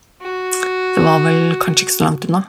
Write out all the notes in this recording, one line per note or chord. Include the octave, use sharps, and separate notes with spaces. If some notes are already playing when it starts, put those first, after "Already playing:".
F#4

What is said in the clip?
det var vel kanskje ikke så langt unna.